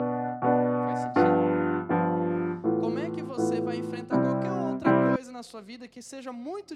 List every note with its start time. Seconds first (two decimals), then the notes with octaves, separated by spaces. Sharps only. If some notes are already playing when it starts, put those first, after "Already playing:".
Already playing: B2 B3 D4
0.42 B2 B3 D4
1.16 G2 F3 B3 F4
1.89 G2 F3 B3 F4
2.64 A2 E3 B3 F4
3.37 A2 E3 B3 F4
4.11 C3 G3 C4 E4
4.85 C3 G3 C4 E4